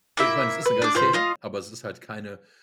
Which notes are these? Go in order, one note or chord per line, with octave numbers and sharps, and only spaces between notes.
A#3 E4 E5
B4
D4 D6
F4 B4 C5 G6
F4 D#5 F5